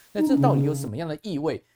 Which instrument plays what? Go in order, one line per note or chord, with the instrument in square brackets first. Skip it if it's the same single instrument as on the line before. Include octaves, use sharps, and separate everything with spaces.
[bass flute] D#4
C#4
C#3